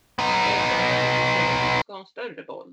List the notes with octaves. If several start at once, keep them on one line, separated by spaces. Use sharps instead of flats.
B3 D#4